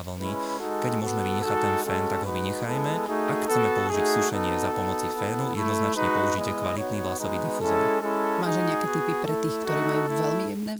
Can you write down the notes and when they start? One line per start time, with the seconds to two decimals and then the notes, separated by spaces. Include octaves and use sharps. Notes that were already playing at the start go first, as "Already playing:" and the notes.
0.18 G#3 C#4 E4 B4
0.60 G#3 D#4 F#4 A4
1.00 B3 F#4
1.41 G#3 D#4 F#4 A4
1.83 G#3 C#4 F#4 A4
2.24 G#3 D#4 F#4 B4
2.65 G#3 B3 E4 A4
3.06 A3 D#4 F#4 G#4
3.47 B3 F#4 A4
3.89 A3 D#4 F#4 G#4
4.30 B3 D#4 F#4 A4
4.72 B3 D#4 F#4
5.12 B3 E4
5.54 A3 E4
5.95 G#3 D#4 F#4 B4
6.36 G#3 B3 E4 D#5
6.77 B3 D#4 F#4 C#5
7.19 G#3 B3 D#4 F#4 B4
7.59 G#3 C#4 E4 A4
8.01 G#3 C#4 E4 A4
8.42 G#3 D#4 F#4 G#4
8.83 B3 F#4
9.25 A3 E4 A4
9.65 A3 D#4 F#4
10.07 A3 E4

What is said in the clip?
vlny. Keď môžeme vynechať ten fén, tak ho vynechajme. Ak chceme použiť sušenie za pomoci fénu, jednoznačne použite kvalitný vlasový difuzér. Máže nejaké typy pre tých, ktorí majú veľmi jemné